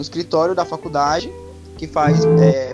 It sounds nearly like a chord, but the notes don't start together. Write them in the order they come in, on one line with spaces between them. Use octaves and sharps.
G#4 D4 E3 F3 A3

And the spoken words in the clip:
escritório da faculdade que faz é,